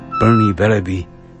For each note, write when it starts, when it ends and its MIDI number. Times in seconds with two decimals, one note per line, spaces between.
0.13 0.47 88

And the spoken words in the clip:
plný veleby,